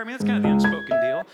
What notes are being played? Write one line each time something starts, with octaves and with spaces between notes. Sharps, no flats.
G#2
C#2
G#6
E5